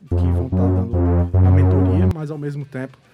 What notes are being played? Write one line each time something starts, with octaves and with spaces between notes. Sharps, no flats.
F2
F#2
F2
F#2